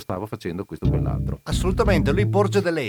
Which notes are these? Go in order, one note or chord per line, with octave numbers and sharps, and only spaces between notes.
C2 G2 D3
F1 B1
A#1 G#2 G3
A2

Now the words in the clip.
stava facendo questo o quell'altro. Assolutamente, lui porge delle